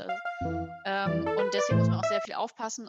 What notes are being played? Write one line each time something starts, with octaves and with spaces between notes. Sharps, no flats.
F5
F5
F2 E3
F2 E3 D5
A4
B4
D5
A2 E3 C5
E5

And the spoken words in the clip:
Also, ähm, und deswegen muss man auch sehr viel aufpassen.